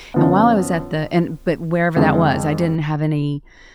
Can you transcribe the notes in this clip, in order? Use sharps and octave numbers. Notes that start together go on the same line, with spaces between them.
F#2 D3 F3 B3
F2 D3 G#3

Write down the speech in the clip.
And while I was at the, and but wherever that was, I didn't have any.